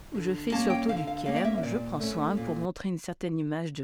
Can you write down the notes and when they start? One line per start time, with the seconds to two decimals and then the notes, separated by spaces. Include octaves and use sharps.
0.15 D3
0.52 G3 A#3 C#4 A5
0.70 G5
0.89 D3 F5
1.07 F5
1.26 G3 A#3 C#4 F5
1.36 D5
1.45 E5
1.58 E5
1.63 A#2 D5
2.00 A3 C#4
2.37 A#2